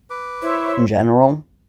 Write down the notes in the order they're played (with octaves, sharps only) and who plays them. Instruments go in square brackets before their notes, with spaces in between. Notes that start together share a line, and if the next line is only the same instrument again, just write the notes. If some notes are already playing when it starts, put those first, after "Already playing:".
[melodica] B4 D6
[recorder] E4 [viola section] C5 C#5 E5